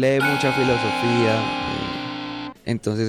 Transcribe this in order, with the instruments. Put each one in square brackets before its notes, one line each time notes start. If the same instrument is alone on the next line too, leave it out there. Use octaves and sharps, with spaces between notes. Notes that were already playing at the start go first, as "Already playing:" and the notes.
[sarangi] C4 [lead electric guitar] D4 A#4 [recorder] G#5 [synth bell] F6 F#6 C#7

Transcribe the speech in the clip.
lee mucha filosofía, eh, entonces